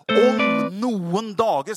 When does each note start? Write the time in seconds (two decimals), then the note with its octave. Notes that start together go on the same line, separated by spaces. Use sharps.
0.09 A3 A4 C5
0.39 C4 B4 D5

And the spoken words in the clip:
om noen dager.